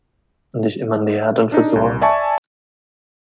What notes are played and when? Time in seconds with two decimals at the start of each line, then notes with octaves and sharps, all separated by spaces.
1.52 D4 D#4
1.76 C2
2.01 D5 E5 G#5 A5 C#6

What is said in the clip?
und dich immer nährt und versorgt.